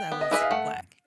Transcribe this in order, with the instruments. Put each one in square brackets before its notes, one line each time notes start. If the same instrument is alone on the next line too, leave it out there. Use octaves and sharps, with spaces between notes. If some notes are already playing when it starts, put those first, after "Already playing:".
Already playing: [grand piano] G5
[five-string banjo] B3
[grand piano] D#5
[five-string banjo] E4 G#4 B4 D#5 [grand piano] E5
[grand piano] F5
[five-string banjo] A3 [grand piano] F#5